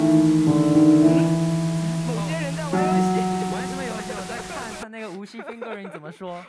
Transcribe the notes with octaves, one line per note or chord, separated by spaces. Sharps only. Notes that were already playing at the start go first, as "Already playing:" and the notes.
Already playing: D#3 E3 A3
D3
D#3
E3
F#3